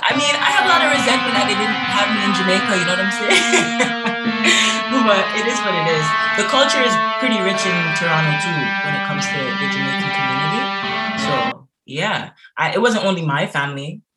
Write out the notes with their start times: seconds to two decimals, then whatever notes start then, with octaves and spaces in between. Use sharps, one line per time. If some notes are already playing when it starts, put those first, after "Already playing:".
0.12 D4
0.39 C#4
0.61 B3
0.67 C4
0.94 B3
1.05 C4
1.16 B3
1.27 C4
1.38 B3
1.50 C4
1.61 B3
1.72 C4
1.84 B3
1.95 C4
2.05 B3
2.17 C4
2.28 B3
2.59 A#3
4.24 A3
5.06 G#3
5.88 A3
7.54 G3
9.19 G3
10.02 G3
10.84 A3
11.19 C#4
11.25 C4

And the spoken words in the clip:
I mean, I have a lot of resentment that they didn't have me in Jamaica, you know what I'm saying? but it is what it is. The culture is pretty rich in Toronto too when it comes to the Jamaican community. So yeah, I, it wasn't only my family